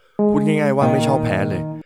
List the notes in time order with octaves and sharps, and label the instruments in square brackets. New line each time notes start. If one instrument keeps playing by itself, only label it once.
[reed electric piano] G#3
[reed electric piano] A#2 A#3 [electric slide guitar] D#3 D#5 G5